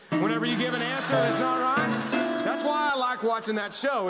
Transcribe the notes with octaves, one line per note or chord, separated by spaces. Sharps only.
E3 D#4
C#3 A4 E5
E4
A2 C#3 A#3 B3
B3 D4 E4 F4 C5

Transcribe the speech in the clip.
Whenever you give an answer that's not right, that's why I like watching that show